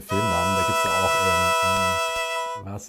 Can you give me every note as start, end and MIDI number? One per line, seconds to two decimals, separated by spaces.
0.11 2.58 71
0.11 2.58 76